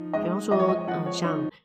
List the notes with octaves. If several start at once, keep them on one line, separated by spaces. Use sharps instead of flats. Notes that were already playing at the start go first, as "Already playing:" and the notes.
Already playing: F3 D#4
G#3 D#5
F3 D#5
C#5
D#5
F3 F#5
C#5
D#4 C#5